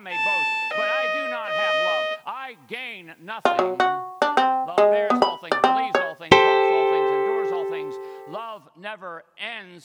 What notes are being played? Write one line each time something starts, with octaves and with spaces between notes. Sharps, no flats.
A5
D#5
D#5
F4
F#3
F#4
D4
C4
G#3
B3
B5
D5
C4
C#5
G4 A4 C5